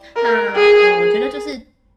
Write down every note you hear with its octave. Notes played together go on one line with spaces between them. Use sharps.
A#4
G#4